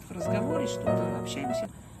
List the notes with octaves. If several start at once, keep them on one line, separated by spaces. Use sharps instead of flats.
D#5
A#2 F#3 E5
B4
C#5
A#2 F#3 D#5
F#5
E5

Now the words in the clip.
в разговоре, что-то общаемся.